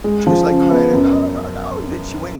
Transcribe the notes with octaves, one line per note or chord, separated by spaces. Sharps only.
G#3
F3
C#3
B3
F#2